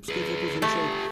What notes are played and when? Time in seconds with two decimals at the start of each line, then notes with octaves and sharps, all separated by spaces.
0.09 G#4 B4
0.62 A3 G4 A4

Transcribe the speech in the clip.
Пускай этот вопрос решают